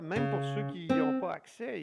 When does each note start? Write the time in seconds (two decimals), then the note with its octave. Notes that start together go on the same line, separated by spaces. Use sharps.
0.16 C#3
0.89 C4